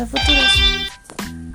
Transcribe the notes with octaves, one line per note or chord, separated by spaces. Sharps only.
G5
G4
G4